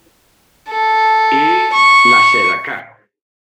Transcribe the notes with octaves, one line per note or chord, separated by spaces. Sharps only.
A4
C#6